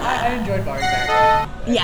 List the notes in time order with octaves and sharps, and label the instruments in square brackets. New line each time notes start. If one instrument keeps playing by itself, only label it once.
[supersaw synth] F#5 A#6 C7
[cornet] A4 [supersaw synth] D#5